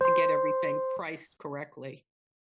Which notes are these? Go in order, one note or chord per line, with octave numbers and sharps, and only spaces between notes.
C5 C6